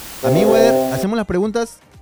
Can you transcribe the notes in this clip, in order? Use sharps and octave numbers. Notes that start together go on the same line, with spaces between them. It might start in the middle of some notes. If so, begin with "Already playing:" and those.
C3
G2
C3